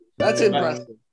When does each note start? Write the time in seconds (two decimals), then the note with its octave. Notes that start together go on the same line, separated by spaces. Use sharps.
0.20 B2 D5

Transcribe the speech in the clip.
that's if I- impressive,